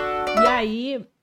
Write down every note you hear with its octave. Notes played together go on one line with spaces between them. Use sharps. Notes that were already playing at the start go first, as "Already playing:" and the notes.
Already playing: D4 F#4 A4
D5
E5
B4 D5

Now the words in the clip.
E aí,